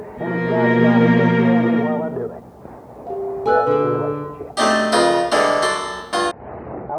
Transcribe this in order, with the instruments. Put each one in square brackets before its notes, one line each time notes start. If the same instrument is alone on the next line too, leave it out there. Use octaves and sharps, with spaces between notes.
[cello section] B2 F3 A#3 A#4
[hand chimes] G4 F5
[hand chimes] A4 E6 F#6 [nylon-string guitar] B4 D5 G#5
[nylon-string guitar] D3 G#4
[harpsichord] F#3 A3 C4 D4 D#4 G4
F2 C#3 F4 A#4 B4
D3 E3 G3 G#3 C#4 D4
F#2 F#4 A4 C6 D6
G2 F4 F#5